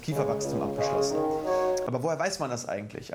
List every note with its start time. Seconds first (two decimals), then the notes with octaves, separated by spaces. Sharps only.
0.11 C#3 G#3
0.44 C#2
0.78 C#3 G#3
1.10 D#3
1.44 F#3 D#4 F#4 C#5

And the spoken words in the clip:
Kieferwachstum abgeschlossen. Aber woher weiß man das eigentlich?